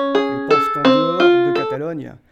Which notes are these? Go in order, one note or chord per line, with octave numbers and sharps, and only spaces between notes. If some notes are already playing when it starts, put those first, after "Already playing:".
Already playing: C#4
G#4
A4
C4
F4
A4